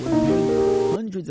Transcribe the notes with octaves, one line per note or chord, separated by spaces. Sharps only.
E4
A#2 D#4
G4
A#4
G4
G#4